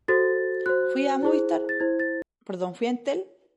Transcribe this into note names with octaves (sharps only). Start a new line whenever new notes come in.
F#4 A4 C5 A6
F#4 C5 F#6
E4 G#4 C5
A6
E4 C5 G#6
A6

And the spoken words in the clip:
Fui a Movistar, perdón, fui a Entel